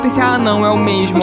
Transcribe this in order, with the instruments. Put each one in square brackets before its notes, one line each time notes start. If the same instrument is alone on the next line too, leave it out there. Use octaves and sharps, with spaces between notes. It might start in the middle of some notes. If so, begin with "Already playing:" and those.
Already playing: [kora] A#3 C#4
G#2
D#4 F#4
F3
G#3 C4
G#2 A#3
G#2
A#3
F3
G#3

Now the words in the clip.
pensei, ah, não, é o mesmo.